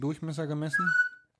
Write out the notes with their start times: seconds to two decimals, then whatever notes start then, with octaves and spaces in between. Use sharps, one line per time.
0.73 G#6
0.79 E6
0.85 F#6